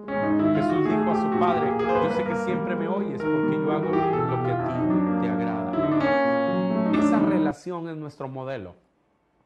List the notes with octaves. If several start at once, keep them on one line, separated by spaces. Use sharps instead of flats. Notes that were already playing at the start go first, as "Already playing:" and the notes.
Already playing: G#3
C#4
G#2
D#4
D#3 E4
F4
D#3
F#4
A3 G#4
G#4
F3 G4
A#2 F#4
G4
A#3
G#4
A#3 G#4
C5
B4
G2
B4
A#3 A#4
G3
G#3
F3
D#3 A#4
G3
E3
F#4
E3 G4
G#4
B2 A4
G4
B2
F4
F2 E4
D#4
F#3
D4
A#3
A#3
F#2
D3 E4
D#4
D4
A#3 C#4
A#2
F#3
A3
D#4
F#2 D4
G3 D#4